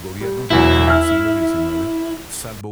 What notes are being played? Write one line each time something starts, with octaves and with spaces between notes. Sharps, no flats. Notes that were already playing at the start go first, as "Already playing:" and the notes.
G3
E1 E2 F#3 E4
E5 F6